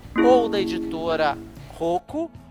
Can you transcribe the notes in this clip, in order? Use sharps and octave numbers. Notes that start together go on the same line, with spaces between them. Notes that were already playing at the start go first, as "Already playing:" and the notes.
A#3 C#4 E4 G#4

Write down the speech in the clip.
ou da editora Rocco